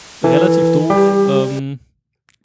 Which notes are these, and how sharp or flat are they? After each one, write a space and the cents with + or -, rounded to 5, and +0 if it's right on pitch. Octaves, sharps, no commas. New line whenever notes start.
E3 +5 A4 +40
G3 +0 G4 +25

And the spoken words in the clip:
Relativ doof, ähm,